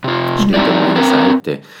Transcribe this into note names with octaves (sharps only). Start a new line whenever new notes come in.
C3 F4
G3 C4 D#4 E4 G4 D5
C4 C#4 A#4 B4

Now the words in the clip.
steht mhm. an meiner Seite.